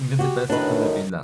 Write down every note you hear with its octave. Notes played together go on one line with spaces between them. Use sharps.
F#4 G4
F#2 A2 D#3 D4 D#4 B4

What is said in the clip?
im więcej PS-ów, tym lepiej dla